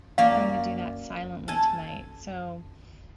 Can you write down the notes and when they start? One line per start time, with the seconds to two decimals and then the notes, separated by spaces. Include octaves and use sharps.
0.18 F#2 A#3 D5 F5
1.48 A4 G#5